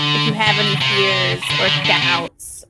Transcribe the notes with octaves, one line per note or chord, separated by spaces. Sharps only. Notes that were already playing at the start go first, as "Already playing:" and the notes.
Already playing: D3
D3
C3
D3
C3
D3
D3
C3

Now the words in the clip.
if you have any fears or doubts